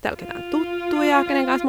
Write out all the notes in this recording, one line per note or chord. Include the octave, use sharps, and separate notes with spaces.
F4